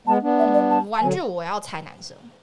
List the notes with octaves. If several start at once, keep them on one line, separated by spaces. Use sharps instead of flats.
G#3 B3 A5
B3 D4
E5
D5
A5
A5
D3 F#3 G#5